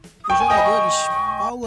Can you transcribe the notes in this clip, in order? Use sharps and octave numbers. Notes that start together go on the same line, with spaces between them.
D#6
G5 C#6
G#5
D#5 G5 D#6
B5
C#6